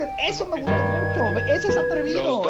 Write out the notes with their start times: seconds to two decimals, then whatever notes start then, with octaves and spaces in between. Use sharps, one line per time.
0.01 G5
0.48 D#5
0.67 G2 D#3 G3 D#5 G#6
1.69 B4